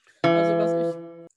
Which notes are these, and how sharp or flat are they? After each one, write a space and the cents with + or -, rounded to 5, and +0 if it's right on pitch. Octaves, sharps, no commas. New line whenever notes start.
E3 +35